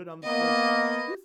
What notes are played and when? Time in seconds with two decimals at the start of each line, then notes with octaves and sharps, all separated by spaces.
0.23 A#3 B3 D#5